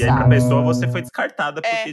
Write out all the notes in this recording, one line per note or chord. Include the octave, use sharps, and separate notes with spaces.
B2
C3
B2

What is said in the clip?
e aí pra pessoa você foi descartada, porque, é.